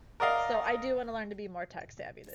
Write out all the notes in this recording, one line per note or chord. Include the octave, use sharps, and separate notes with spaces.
A#4 D5 D#5 F5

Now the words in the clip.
so I do want to learn to be more tech savvy this year.